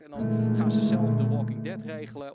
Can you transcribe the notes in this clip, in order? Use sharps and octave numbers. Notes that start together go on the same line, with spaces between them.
A#2 D3 E3 G#3 A3